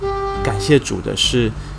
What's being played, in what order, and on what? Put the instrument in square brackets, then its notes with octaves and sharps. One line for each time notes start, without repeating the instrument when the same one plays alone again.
[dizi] G4